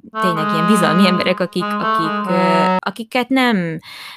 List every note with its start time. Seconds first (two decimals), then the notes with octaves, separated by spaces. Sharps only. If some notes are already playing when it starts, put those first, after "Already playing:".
0.15 A3
0.36 G#3
1.61 G#3
1.83 A3
2.03 G#3
2.25 F#3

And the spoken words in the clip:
tényleg ilyen bizalmi emberek, akik, akik, akiket nem